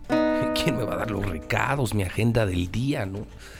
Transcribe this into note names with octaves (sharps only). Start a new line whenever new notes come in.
B3 D#4